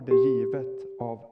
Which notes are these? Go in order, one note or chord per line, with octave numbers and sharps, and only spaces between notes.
G4